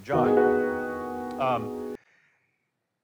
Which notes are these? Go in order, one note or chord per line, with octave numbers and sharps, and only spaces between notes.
D#3 B3 D#4 F#4
G#4
F#4 B4